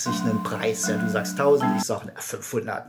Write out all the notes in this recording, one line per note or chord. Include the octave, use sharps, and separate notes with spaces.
F#3 A3 D4 C6
F#3 A3 D4
G3 B3 D4 A5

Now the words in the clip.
sich einen Preis. Ja, du sagst 1000, ich sage 500.